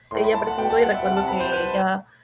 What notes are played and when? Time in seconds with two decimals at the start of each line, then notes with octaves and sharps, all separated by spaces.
0.11 A2 C6
0.24 B5
0.34 A5
0.47 F#5
0.58 B2 G5
0.70 A5
0.82 F#5
0.94 E5
1.05 C3 F#5
1.17 A5
1.28 B5
1.40 C5
1.52 B4